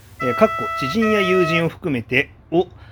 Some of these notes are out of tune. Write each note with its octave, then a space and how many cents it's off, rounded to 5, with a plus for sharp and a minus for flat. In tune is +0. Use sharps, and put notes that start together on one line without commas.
E5 +5
E5 -45